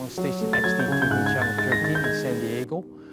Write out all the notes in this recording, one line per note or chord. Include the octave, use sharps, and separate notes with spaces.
F#3
A3
A6
F#3 G#6
G6
C#3 G#6
G6
G#2 F#6
G#6
G#2
A6
G#3 A6
A#6
D#3 A6
G6
G#3 G#6
B3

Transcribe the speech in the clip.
on station XD TV channel 13 in San Diego,